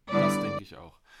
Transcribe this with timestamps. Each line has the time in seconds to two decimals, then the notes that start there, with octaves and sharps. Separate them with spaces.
0.12 D3 G3 B3 E4 D5